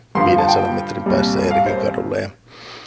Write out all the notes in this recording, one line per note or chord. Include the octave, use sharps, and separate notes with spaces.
G2 D3 F3 C6
A5
G5
C2 A#2 G3
F5
C5